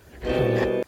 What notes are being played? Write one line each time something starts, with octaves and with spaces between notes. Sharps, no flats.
C2 B2 G5 A5